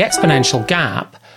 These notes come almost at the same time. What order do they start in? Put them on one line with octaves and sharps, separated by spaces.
F#5 E4 G4 G5 B4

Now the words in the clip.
exponential gap